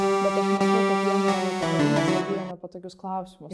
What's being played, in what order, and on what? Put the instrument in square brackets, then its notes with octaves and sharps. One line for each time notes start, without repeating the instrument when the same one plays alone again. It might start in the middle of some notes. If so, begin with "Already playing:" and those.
Already playing: [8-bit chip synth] G3 G4
G3 G4
F#3 F#4
E3 E4
D3 D4
E3 E4
F#3 F#4